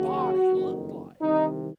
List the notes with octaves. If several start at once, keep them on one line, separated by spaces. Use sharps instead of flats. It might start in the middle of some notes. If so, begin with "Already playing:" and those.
Already playing: D#2 C#3 F#3 F#4
F#1 F2 D#3
C2 C3 D#3 D#4